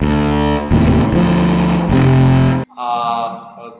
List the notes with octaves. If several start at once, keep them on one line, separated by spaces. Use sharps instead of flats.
D2
D#1 D#2 A2 C3
D2 F3
F1 C3